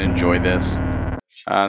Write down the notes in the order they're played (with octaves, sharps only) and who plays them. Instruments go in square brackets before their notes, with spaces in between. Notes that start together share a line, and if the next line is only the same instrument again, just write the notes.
[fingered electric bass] D1 F#2 G3 C4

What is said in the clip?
enjoy this. Uh,